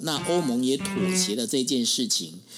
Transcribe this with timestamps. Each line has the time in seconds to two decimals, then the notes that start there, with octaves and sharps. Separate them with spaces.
0.18 F3
0.80 G3
0.97 F#3